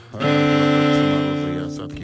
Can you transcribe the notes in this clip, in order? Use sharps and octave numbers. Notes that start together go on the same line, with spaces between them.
D3 C4